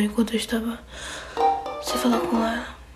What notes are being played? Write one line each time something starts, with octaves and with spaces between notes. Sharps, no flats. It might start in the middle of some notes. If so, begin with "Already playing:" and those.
A#4 G5
D5
F#3 D#5
E3 F4 F5
D#4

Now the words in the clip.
enquanto eu estava sem falar com ela.